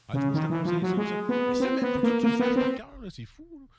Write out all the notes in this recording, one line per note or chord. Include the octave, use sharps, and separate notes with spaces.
C#3
D#3
E3
F3
F#3
G#3
B3
C4
B3
A#3
A#3
B3
C4